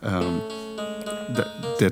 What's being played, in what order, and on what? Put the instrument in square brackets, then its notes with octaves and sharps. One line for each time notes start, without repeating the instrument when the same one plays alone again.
[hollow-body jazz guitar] A3 A4 [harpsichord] C#4
[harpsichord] C#4
G#3
G#3
D#4
A#3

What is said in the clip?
ähm, der, der